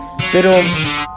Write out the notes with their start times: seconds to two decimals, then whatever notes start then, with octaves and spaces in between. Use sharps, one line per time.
0.19 F#3
0.52 G3
0.63 F3
0.74 D#3
0.85 D3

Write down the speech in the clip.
Pero,